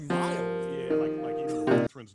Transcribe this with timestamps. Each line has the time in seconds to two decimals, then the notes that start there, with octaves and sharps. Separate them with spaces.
0.09 F3 G4
0.37 A#4
0.63 A#4
0.90 D#3 A#4
1.18 F5
1.45 D#4
1.67 C3
1.71 A#2 D#5